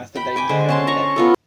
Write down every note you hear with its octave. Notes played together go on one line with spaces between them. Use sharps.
G5 B5
G5 G#5 D6
D3 G#3 C5
C#4 A5 C6
A#5 C#6
B3 F4 A4